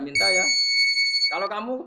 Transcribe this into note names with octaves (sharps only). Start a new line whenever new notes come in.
C#7